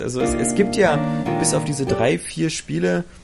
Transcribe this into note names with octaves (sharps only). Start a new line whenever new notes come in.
C3 A#3 D4 D#4 F4
D#3 A#3 C#4 D4
A#2 D3 D#3 G#3 F4 G5
G4 A4 C#5 D5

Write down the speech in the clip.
Also es, es gibt ja bis auf diese drei, vier Spiele